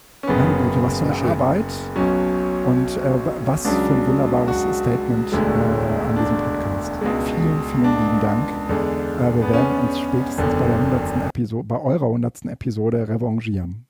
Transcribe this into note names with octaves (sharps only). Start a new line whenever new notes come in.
C#4
F#1 F#2 C#3 B3
B1 B2 F#3 C#4
C#2 C#3 F#3 D4
F#4
E1 D2 D3 G#3
D4
C#2 B2 G#3
D4
E2 D3 G#3
B3
C#4
F#1 E2 D3